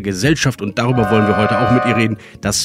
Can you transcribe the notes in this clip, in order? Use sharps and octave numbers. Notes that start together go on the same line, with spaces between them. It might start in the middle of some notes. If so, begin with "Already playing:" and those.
C5 D5 D#5 F#5